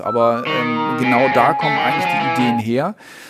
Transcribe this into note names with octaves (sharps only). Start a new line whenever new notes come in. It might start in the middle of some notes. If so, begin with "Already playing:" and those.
E6
D#6
D6
D#3 C#6
A#5
B2 G#5
C3
C#3
A3
D#3
E3
F#3
F3
E3
D3